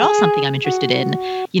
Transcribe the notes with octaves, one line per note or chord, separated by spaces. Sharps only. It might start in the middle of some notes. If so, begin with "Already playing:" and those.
Already playing: G#4
F#4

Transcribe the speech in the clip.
all something I'm interested in. You